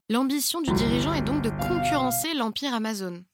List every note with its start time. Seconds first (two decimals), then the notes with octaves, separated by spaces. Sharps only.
0.68 G1 C2 E4 F#4
1.59 B2 F5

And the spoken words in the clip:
L'ambition du dirigeant est donc de concurrencer l'empire Amazon.